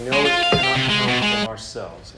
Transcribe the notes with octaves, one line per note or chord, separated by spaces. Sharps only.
G#3
F4
F5
G4
C3
G#3
B2
G#3